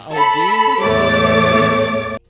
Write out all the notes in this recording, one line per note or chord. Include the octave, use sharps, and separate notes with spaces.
A4 B5
E2 A2 A3 C#5 D6 A6